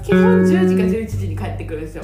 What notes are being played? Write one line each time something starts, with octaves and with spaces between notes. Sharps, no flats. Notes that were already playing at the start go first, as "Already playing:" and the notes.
F#3